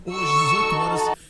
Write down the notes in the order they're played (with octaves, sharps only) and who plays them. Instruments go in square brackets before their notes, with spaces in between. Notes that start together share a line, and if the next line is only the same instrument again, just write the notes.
[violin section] D#4 F#4 A4 C#6 E6